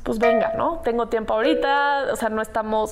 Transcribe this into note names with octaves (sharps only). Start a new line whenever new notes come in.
E5 F5 D#6 A#6 D7
B4 C#5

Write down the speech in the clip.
pues venga, ¿no? Tengo tiempo ahorita, o sea, no estamos,